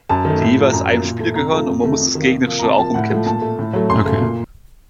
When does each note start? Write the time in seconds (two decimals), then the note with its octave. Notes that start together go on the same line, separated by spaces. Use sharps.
0.09 F#2 A5
0.25 D#3
0.30 A3
0.41 A2
0.58 F3 A3
0.73 F#2 A#5
0.88 F3 A#3
1.04 A#2
1.20 A3
1.36 C3 A#5
1.52 F3 A3
1.68 F2
1.83 D#3 A3
2.00 F2
2.15 D#3 A#3
2.32 C3
2.47 F3 A#3
2.59 A#5
2.63 C3 A5
2.79 F3 A#3 A5
2.94 A2 F#5
3.10 F3 A3
3.26 A#2 A5
3.42 A3
3.59 A2
3.73 F#3 A3
3.90 F#2 C6
4.05 C#3 A3
4.22 A#2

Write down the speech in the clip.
die jeweils einem Spieler gehören und man muss das gegnerische auch umkämpfen. Okay.